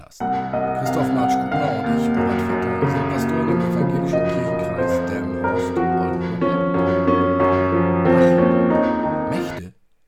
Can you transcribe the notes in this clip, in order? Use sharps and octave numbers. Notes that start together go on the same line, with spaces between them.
C2 F#5
C2 D#5
C3 F5
C3 F#5
D#3 F5
D#2
F#2
F#2
C#3
D#2
F3
C#3
F#2 D#5
F#2
F2 C5
F2
F#2 A#4
F3 F#4
F3
F3 C#4
F#2 C#4
F#2 C#4
F#2 C#4
F3
F3 C4
D#2 C#4
F2 D#4
D#3 D#4
F4